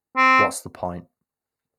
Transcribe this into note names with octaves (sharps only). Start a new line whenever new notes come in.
C4